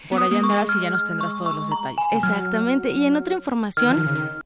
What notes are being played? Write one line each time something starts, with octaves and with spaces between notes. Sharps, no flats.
B3
D#6
A#3
C#6
G#3
F6
F6
C#6
C#6
A#5
G#5
F#3 F6
D#3 F6
F3
D#3
C#3
D#3